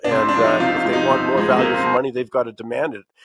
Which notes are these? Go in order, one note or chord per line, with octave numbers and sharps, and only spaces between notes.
D4
C3 C4
D4
F3 G#3
D#4
C3 F4
F4
F3 G#3
D#4
C3
F3 G#3
G#3
C3 A#3
C4